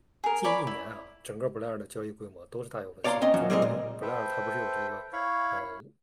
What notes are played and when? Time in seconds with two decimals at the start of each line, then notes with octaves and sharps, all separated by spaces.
0.24 G#4 A#4
0.44 C#5 D5 B5
0.67 E4
3.04 C#5 D5 F5 A5 A#5 C6
3.22 C4 C#4 D#5 C6
3.34 F#2 F3 F#3 C#4
3.50 G3 G#3 C4 A#4 B4 D#5
3.62 A#2
4.02 A4 B4 C5 E5 G5
5.13 E4 C#5 F5 B5 C#6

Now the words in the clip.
近一年啊，整个 Blair 的交易规模都是大于 OpenSea 的，就是因为 Blair 它不是有这个，呃，